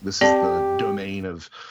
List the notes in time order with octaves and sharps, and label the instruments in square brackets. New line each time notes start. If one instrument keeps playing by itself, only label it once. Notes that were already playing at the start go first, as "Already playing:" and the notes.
[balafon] C4 D5 A5 [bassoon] G4